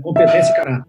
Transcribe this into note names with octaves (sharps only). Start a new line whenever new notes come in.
E5